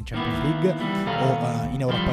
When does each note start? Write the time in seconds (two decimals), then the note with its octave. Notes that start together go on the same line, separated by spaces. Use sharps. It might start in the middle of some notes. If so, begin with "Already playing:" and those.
0.14 D#3 A#3 B3 E4
0.80 E3 G3
1.06 D#2 B2 A4 D#5 F5 A#5
1.88 F2 D#3 F3 G3 C6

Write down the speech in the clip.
in Champions League o eh, in Europa